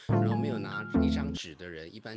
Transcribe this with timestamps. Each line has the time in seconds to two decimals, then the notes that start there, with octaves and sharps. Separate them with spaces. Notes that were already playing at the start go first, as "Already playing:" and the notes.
0.09 A2 D3 F3 G3 A3 F4
0.31 G#5
0.72 F6
0.94 D#2 E3 F3 A3 C4